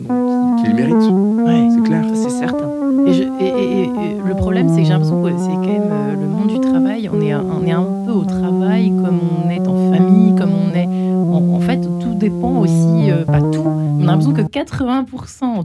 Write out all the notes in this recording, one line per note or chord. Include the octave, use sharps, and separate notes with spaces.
B3
A#3
A#3
A3
F#3
G3
G#3
A3
A#3
A3
B3
D4
C#4
C4
C#4
C4
B3
G#3
G3
F#3
E3
D#3
F3
F#3
G#3
G#3
G3
A3
C4
G#3
F#3
G3
F#3
F3
F#3
F#3
G3
E3
F3
F#3
E3
F3
E3
D3
D3
D#3
D#3
D3
D#3
D3
D#3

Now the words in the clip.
dont- qu'ils qu'ils méritent. Ouais. C'est clair. C'est certain. Et, le problème, c'est que j'ai l'impression que c'est quand même euh, le monde du travail. On est, on est un peu au travail comme on est en famille, comme on est. En, fait, tout dépend aussi, euh, pas tout, mais on a l'impression que 80%, en